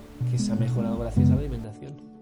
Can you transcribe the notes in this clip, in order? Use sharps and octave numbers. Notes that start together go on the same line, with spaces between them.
B2
G#3 B3
B2
G#3 B3
G#1
F#2 C#3 G#3 B3
G#1